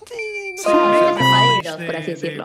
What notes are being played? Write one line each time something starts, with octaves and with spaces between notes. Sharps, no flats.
D7
F4 D#5
C3 B5